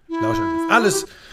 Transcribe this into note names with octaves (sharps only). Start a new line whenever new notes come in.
E4
F#4
G4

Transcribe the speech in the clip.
Lauschangriff. Alles